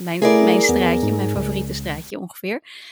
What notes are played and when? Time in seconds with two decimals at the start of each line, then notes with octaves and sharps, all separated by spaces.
0.22 A3 E4 G#4 A#4 D5
0.69 E2 B3
1.03 G#2
1.35 C#2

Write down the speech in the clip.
Mijn, mijn straatje, mijn favoriete straatje ongeveer.